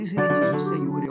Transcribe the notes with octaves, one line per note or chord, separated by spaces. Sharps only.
D3 F#3 D5
D3 F#3
E3 G3
D3 F#3 A4
G4
F#4
E4
D4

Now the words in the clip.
isso ele diz: O Senhor é